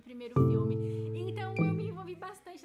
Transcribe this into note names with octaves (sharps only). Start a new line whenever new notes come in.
F#2 A2 C3 A4 D6
G#2 E3 D7